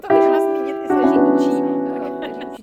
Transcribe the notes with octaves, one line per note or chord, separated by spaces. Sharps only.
E4 G4
D4 F#4
C#4 E4
B3 D4